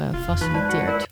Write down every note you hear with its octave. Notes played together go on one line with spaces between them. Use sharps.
F1 F4
F2
E3 D#4 B4 C6 C#6
G#3 C5 D5 A5
F#4
E4 A#4 D5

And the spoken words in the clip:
uh, faciliteert.